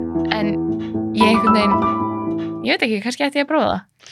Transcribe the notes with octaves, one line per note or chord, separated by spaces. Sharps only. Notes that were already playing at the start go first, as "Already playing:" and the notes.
Already playing: E2
E3
E3
A2
A2
G3 B5
D6
G3 E6
D6
A2 B5
D6
A2
E3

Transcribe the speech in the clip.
en ég einhvern veginn ég veit ekki, kannski ætti ég að prófa það